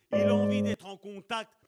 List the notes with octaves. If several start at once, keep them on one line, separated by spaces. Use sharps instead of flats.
G#2 G#3 D5